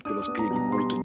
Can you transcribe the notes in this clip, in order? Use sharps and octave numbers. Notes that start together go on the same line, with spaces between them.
D4 D#6
D#6
B3
A#5
B2
A#5
G3 C6